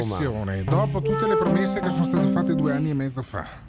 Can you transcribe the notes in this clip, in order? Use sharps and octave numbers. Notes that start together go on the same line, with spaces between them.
C#3
A4
G3 C4
F#3
G3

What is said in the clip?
impressione, dopo tutte le promesse che sono state fatte due anni e mezzo fa,